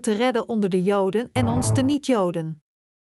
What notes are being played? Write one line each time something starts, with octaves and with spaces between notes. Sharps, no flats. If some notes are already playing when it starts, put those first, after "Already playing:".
A2
G2
D#3
G2
A2